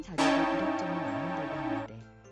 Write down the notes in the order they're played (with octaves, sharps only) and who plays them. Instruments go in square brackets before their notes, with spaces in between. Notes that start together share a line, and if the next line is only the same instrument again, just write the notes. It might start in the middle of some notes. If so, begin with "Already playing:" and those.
[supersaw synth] C#4 D#4 E4 C#5 G5 A5